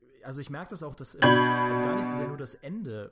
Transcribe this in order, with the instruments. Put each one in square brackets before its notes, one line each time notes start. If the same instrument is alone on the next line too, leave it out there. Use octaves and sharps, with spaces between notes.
[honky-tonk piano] B2 D4 B5 G6 G#6 F#7